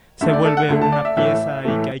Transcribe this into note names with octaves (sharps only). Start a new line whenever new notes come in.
D2 D3 A3 E5
D5
A4
F#5
D2 D3 A3
A5
D5
E5
A2 E3 A3 E5
A2 E3 A3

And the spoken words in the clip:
se vuelve una pieza y que hay